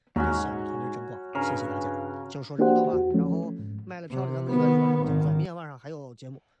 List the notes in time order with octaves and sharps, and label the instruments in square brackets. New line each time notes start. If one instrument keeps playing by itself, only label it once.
[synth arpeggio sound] D#2 [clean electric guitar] G#2 [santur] F#3 C#4 F#4
[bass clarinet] G2 [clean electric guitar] C#3 [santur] C#4 A#4
[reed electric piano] A#3 D4 F#4 G4 C5 F#5
E2 F#4
F3 A3 C#4
G#2
[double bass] C3
D#3 B3
G#1 D#3